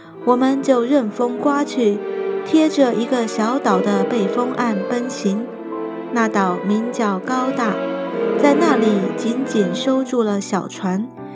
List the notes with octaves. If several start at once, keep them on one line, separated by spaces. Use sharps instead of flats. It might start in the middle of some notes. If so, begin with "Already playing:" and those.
F3 A3 C4 E4 G4
G#3 B3 D#4
D3 G3 A#3 G4
F#3 A#3 D4
D#3 G#3 C#4 E4 B4
B4
D3 F#3 A#3 D4 C5
F3 A3 C4 E4
D3 F#3 A3 C4 B4
F#3 A#3 C#4 E4
D3 F3 G#3 B3 E4 A#4
C5
E3 G#3 B3 D#4 B4
C5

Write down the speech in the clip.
我们就任风刮去，贴着一个小岛的背风岸奔行。那岛名叫高大，在那里紧紧收住了小船，